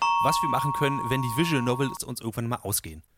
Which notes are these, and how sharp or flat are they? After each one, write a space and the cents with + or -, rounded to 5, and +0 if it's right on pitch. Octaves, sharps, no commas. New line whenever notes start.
A#5 +0 C#6 +0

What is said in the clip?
was wir machen können, wenn die Visual Novels uns irgendwann mal ausgehen.